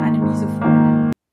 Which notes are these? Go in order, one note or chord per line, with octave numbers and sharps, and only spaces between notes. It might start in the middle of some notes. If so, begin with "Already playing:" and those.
Already playing: G#2 D#3 A#3
G#2
D#3 A#3